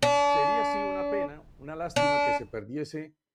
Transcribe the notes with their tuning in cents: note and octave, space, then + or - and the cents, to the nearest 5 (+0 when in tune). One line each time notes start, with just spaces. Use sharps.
D4 -40
D4 -30